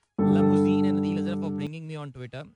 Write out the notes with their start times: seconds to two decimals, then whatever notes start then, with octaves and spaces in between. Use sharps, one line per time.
0.18 G2 D3 G3 A4
0.29 G4
0.40 A4